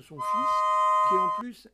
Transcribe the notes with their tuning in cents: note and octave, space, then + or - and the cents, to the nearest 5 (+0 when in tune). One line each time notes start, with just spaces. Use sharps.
D#5 +0 C6 -20